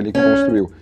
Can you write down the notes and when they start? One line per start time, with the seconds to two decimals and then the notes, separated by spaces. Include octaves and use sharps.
0.15 C#4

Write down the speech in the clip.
ele construiu.